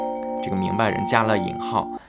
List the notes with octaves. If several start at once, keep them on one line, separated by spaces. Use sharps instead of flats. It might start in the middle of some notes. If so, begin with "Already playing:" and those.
Already playing: A#3 D4 F4 C5 D5 G5 A#5
A#3
A#3 G5
A#5
F4
G5
A#3 G5
F4 D5
A#3 G5
D4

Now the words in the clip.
这个明白人加了引号。